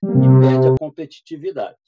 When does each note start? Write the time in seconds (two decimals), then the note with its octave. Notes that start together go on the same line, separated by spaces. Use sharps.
0.03 G3
0.09 A#3
0.15 C3